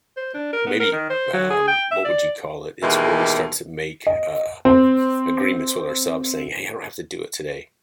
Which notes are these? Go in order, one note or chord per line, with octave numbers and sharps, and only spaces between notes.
C5
D4
A#4
B3
A#4
D#3
C5
F#3
G#4
G5
E5
D5
D#2 B2 E3 G#3 A#3
D#5
C4